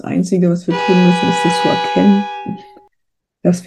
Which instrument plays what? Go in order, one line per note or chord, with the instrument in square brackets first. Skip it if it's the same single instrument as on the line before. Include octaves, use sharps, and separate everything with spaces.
[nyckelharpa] G4 G#5 [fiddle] B4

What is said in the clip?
Einzige, was wir tun müssen, ist das zu erkennen, dass